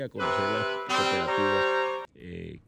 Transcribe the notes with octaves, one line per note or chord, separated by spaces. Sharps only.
C3 B4
G3 C4
G3 C5 C#5 A#5